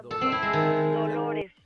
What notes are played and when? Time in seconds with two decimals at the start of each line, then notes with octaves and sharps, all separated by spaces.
0.11 A4
0.21 C4
0.32 E4
0.43 G#3
0.53 D#3